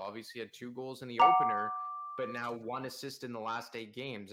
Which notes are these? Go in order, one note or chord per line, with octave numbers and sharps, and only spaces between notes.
F#5 A#5 D6